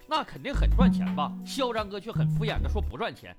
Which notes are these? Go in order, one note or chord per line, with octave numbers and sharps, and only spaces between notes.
G#1
F#3
D#3
D1